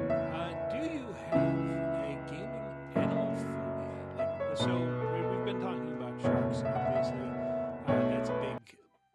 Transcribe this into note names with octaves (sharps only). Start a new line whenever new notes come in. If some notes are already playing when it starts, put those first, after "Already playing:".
Already playing: F#1 E2 E3 C#5
E5
C#2 C#3 E3 E5
F#1 F#2 F#3 A3 E5
E5
E5
C#5
B1 B2 B3 B4
A4
A4
B4
F#1 E2 B2 A3 C#5
E5
F#5
E5
E5
B1 B2 A3 C#5
B4